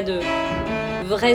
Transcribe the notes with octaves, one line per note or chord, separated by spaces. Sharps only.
C#4 E4
A3